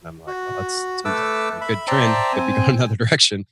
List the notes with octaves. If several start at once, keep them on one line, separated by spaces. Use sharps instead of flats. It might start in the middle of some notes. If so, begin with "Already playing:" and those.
F#4
A3 A4 B4 D6 E6
E5 B5
C5 D5 E5 G5 A5 A#5
C4 G#5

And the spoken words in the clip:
And I'm like, well, that seems like a pretty good trend. Could be going another direction.